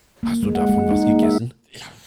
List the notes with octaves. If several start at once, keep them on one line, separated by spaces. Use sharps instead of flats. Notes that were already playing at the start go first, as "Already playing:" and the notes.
A#3
G#3
F#5
G#3
D#4
A#3
E5